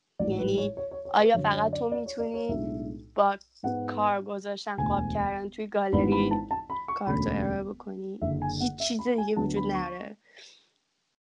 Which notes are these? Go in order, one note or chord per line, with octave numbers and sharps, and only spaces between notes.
A1 G#2 F#3 D5
B4
C#5
C#5
C#5
C#5
B4
F#2 D3 F#3 C#5
C#5
D5
D5
C#5
D5
C#5
B1 A2 G#3 D4 E5
G#2 G#3 B3 F#5
E1 D2 D3 G#5
G#1 G#2 E3 B3 D4 B5
B5
A5
A5
B5
C#6
E1 D2 D3 A3 C#4 B5
F#1 F#2 D3 E5
G#5
F#5
E5
B5
G#5
D2 D3 F#3 B3 D4 A5
B5
C#6